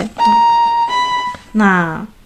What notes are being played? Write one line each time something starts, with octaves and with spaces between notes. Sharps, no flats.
A#5
B5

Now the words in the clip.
啊，那